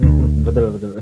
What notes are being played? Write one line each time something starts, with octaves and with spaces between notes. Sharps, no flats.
D2